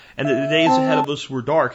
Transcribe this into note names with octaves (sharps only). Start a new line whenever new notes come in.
E5
C4 A5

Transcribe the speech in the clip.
and that the days ahead of us were dark.